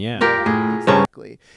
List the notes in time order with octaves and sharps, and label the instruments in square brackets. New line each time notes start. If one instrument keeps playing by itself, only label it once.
[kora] F4 G4 A#4
[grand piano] A2 [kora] G#4
[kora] G2 C#3 C#4 [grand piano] C5 A5 A#5